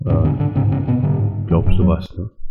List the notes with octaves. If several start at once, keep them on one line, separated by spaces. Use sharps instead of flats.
G#2 C#3 C#4
D3 D4
D3 D4
G#2 C#3 C#4
C#3 C#4
B2 B3
G#2 D3
G#2 E3
F#2 F#3
F#3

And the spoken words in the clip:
Äh, Glaubst du was, ne?